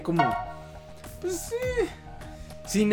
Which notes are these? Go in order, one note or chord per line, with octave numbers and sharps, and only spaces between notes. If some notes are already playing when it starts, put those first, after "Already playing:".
F5 F#5 A#5 C#6 F6